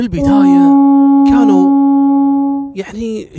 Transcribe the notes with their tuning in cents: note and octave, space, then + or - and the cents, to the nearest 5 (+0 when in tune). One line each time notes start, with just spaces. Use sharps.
C#4 +0